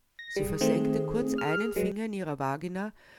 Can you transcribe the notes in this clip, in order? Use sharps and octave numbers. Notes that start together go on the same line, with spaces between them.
A#6
G3 G#4
D#3 A3 C4
F6
F#3 G#3 B4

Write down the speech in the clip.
Sie versenkte kurz einen Finger in ihrer Vagina,